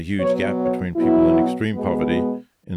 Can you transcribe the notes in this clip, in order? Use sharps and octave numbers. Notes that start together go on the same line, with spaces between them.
B2 F#3 B3 C#5
C#5
B2 F#3 B3 E4
B2 G#3 B3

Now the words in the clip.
huge gap between people in extreme poverty in